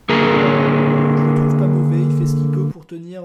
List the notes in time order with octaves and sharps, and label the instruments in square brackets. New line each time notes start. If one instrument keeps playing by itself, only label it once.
[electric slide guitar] D3 A#3 G#4 A#4 A#5